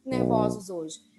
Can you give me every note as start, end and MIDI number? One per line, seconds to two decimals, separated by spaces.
0.12 0.50 35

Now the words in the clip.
nervosos hoje.